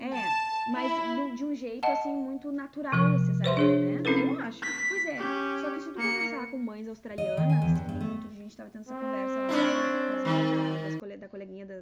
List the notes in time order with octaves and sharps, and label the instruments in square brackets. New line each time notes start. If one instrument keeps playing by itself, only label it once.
[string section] A5
E4
[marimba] D#5 F#5 A5
C3 F3 C#6
B4 C5 E5 C6
D4 G#4 C#5
C4 C#4 E4 A4 B4
[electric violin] B6
C#4 G4
A#3 C#7
[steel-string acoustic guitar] D#5
D#3
G#5
E2
G2
G2
A3
[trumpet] C4
[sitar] C#4 D4 E4
D#3